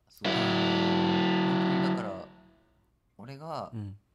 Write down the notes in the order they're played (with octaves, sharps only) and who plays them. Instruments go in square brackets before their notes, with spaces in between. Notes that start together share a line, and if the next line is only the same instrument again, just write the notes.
[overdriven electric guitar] F#3 E4